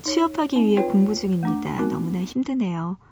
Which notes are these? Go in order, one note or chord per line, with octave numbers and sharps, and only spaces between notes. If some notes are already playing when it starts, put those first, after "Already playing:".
D#4 C#5
C4 D#4
F4 B4 C#5 G5
A3 D4 D6
B3 C4 D#4 F#4 A#4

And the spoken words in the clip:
취업하기 위해 공부 중입니다. 너무나 힘드네요.